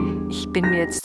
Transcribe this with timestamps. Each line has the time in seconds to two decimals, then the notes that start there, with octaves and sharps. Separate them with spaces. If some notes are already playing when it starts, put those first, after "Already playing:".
Already playing: E2 D3 G3 D6
0.64 A#6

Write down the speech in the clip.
Ich bin mir jetzt